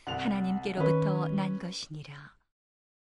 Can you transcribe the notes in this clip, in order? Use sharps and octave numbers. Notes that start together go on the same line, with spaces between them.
C2 F#5 F7
D#3 C#4 B4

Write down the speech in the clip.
하나님께로부터 난 것이니라.